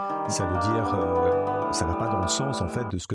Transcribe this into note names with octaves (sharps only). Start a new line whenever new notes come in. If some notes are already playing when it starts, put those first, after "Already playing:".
Already playing: G3
D#3
D#3
D4
A#3
G3
B3
E3
B3
E3
B3
A2
A2
G3
G3
A2
A2
G3
G#3